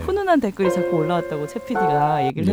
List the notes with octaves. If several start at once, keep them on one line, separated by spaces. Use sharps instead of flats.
F4 C5 C#5
A4 F#5 C#6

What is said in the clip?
훈훈한 댓글이 자꾸 올라왔다고 채 PD가 얘기를 네.